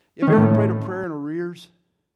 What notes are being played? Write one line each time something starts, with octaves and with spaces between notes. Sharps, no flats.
C#4
D#3
A3
A2